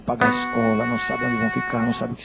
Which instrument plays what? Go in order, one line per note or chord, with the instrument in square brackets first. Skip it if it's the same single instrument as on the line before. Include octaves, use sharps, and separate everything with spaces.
[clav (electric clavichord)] B3 [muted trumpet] F#4